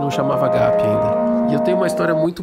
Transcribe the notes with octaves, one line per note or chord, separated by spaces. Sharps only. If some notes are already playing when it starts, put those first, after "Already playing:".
Already playing: F3 A#3
G#2
F3
G#2
G#2
A#3
A#3
F3
D#3
C3
D#3